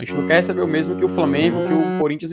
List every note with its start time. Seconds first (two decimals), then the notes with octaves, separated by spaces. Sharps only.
0.09 F#2
0.63 F#2
1.40 A#2
1.53 F3
1.66 F#3
1.78 F#3